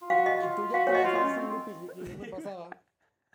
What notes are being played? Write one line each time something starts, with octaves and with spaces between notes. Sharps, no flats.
F4
F#4 F5
D#5
F4
F#4 F5
C#5
F#4 D#5
F4
D#5
C#4
C4